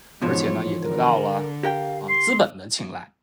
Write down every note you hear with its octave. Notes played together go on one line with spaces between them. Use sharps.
E2 G#2 B2 F3 C#5
D3 A#4
G4 A#4 F5 G5
C6 C7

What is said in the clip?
而且呢也得到了啊资本的青睐。